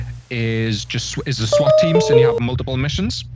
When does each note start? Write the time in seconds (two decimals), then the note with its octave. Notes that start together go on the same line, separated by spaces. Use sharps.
1.53 D5
1.66 D#5
1.95 A4
2.13 A#4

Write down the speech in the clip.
is just is the SWAT teams and you have multiple missions.